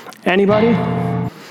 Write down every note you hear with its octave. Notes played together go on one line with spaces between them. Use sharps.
F2 B2 D3 A4 F5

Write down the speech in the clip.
Anybody?